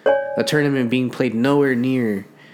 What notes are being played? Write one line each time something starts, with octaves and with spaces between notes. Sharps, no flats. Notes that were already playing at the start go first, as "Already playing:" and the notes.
C#5 D5 G#5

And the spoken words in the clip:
A tournament being played nowhere near